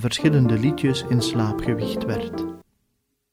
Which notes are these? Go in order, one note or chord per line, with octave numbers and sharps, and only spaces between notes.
D4
E2 A3 C4
D4 F4
F3
D4 F4
C3 G4 A#4
G4 A#4
A4
F3 E4 G4
E4 G4
F2 E4 G4
A#3 D4
G3 A3 C4
A3 C4
F2 A#3
E4 G4